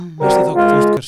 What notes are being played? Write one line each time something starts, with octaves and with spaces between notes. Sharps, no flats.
G3 C4 F#4 G4 A#4
G#3 F4